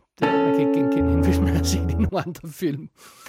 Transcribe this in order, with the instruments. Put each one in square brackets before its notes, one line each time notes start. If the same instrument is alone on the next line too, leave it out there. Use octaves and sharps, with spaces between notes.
[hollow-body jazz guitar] C#4 A4
[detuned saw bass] E2